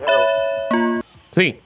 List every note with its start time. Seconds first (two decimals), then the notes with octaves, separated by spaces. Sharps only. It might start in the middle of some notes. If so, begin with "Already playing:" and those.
0.07 C#5 E5 B5
0.71 A#3 F4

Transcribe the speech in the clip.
Hello. Sí.